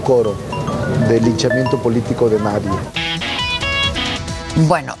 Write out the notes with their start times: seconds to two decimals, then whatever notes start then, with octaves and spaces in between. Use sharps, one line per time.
0.25 C#6
0.52 B5
0.67 D6
0.83 C5
1.02 D#5
1.24 E4
1.50 D#5
1.66 B5
2.97 E3
3.22 A#2 C#3
3.39 B4
3.63 C#5
3.96 C#3 B3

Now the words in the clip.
coro de linchamiento político de nadie. Bueno,